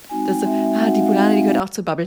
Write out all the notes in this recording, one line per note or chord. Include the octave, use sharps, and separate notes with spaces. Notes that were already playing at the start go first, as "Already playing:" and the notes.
G#3 C4 D#4 F#4 G#5
G5
G#3 C4 D#4 F#4 E5
E5
G#3 C4 D#4 F#4 F#5
F5
G#3 C4 D#4 F#4